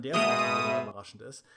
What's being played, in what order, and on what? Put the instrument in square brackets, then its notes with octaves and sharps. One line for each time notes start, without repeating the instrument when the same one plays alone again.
[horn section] B2 [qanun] G#3 A#3 D#5 [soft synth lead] E5 [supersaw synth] D#6